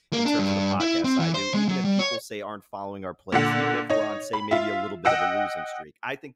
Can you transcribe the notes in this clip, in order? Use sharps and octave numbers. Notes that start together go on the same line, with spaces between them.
A#3
D4
G2
E4
C4
E3
C5
G#3
F#3
G3
C#5
A#2 D3 F#5
D#4 C#5
B5
F4 E5
D#5 F#5 G5 E6